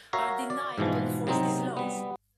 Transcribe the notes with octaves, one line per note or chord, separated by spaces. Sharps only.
F#4 A#4 C#5 E5 F5
D5
G#2 B2 E3 F3
C3 F#3 C4 D#4
G3 B3